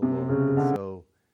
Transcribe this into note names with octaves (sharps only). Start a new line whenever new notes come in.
C3
C#3
D3